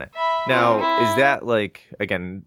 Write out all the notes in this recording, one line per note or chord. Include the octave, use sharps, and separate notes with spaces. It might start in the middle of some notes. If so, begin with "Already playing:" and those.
E5 B5
C4 F4
E4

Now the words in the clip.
it. Now, is that like again?